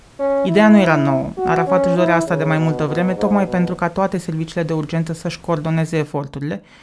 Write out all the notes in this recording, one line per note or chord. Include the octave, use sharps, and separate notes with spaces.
C#4
E4
F#4
C#4
E4
C#3
B2
B2
G#2
B2